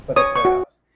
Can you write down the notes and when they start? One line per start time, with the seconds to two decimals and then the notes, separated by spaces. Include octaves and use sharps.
0.16 C#5 D#6
0.36 C#6
0.45 F#4